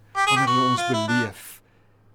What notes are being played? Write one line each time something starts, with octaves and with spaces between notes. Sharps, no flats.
G4
G#4
G4
F#4
F4
E4
D4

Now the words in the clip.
wanneer hulle ons beleef